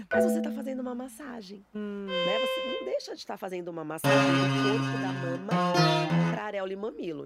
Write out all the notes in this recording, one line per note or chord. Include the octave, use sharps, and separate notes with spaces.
A3 B4 E5 F#6
C5
C3
F3
D#3 F4
E2